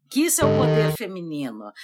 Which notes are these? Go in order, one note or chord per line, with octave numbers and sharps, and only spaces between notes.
G#2 D3 G4 A4 D#5
D#3